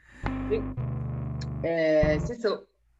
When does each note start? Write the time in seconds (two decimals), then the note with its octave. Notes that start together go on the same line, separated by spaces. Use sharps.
0.23 G1 B2 C4
0.77 D2 B2
2.03 F1 C2 D#3 F3